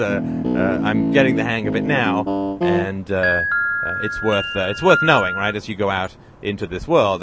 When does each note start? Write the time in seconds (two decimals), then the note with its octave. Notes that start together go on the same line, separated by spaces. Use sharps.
0.08 E1
0.44 B1
0.78 A1
0.93 A1
1.63 G#1
2.05 F#2
2.26 G2
2.61 F3
3.23 G#6
3.52 F6
4.33 F7
4.90 F6